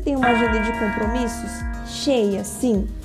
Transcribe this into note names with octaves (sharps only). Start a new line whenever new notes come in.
A#3 E4 A#4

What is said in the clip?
tem uma agenda de compromissos cheia, sim,